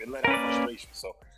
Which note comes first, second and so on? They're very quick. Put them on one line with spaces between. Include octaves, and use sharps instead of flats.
A#4 C#4 B4 D5 A#3